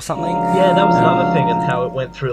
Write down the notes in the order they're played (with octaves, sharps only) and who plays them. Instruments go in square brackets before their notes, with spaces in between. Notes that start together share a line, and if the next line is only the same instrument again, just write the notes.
[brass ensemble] C#2 F3 F#3 D4 F5 A#5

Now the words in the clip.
something. Yeah, that was another Um, thing, and how it went through